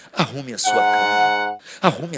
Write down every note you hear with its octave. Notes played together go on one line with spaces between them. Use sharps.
G#2 F#5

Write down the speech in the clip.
arrume a sua cama, arrume